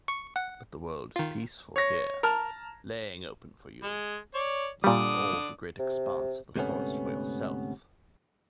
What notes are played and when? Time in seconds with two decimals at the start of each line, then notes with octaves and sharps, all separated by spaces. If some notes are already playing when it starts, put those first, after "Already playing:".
0.08 C#6
0.36 F#5
1.16 D#3 F4
1.76 C#5 A#6
2.23 A#4 A5 A#5 F6
3.83 G#3
4.34 C#5 D5
4.84 A#2 D3 G3 D5 D#6
5.79 C3
6.56 D2 G#2 C3 A3 B3 C#4